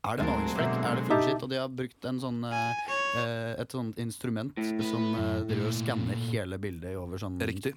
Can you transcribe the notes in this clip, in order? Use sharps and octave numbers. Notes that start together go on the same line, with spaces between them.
D2 F#3 G#3 C4 D4 A#4
B2 D3 A#3 E5 G6
D#4 G4 E5 A5
G#5
C#5
A2
B3 B4
F#2
A#2 A3